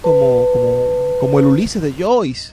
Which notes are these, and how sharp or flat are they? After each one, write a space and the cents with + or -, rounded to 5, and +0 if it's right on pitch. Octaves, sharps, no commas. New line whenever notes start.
B4 +15 A5 +20